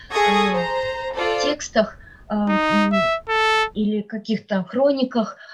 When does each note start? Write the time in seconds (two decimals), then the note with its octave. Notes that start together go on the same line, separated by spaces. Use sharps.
0.13 G#4 A4 C#6 D#6 G#6 A#6
0.52 C5 A#5
1.15 F4 A4 C5 D5
2.48 D#4
2.92 E5
3.29 A4